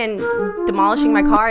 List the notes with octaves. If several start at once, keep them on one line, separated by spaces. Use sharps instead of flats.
A#4
G#4
F4
D#4
D4